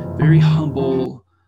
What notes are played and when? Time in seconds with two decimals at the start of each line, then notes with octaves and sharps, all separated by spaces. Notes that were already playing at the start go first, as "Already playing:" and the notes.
Already playing: F#1 F2 C3 E3 G3
0.22 D#3
0.79 C#3 F3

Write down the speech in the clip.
very humble,